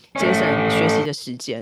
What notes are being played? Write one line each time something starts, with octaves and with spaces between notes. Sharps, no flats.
A3 C#4